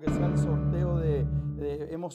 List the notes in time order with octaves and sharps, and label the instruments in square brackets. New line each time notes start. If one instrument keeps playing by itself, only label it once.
[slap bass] C#2 D3 F#3 D4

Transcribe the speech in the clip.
que sea el sorteo de, hemos